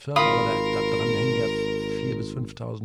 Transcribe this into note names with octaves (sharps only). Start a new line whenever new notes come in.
G#1 F4 A#4 B5 D#6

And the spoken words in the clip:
Firmen, aber da, da dran hängen ja 4.000 bis 5.000